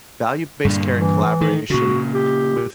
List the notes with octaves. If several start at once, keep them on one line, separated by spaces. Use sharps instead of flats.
G2 A#2 D3
E3
D#3
A#2 C#3 F#4
G4